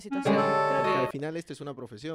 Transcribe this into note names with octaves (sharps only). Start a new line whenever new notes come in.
C#4
D3 G3 G#3 C#5
A4
F#4 D#5